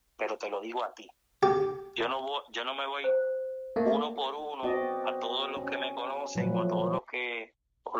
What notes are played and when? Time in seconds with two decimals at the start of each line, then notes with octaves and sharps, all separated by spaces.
1.43 G4
3.04 C5
3.76 A3 A#3
4.63 B3 C4 F#4 D5 D#5
5.57 C#4
6.35 A#2 F3 F#3 A3 B4
6.79 E3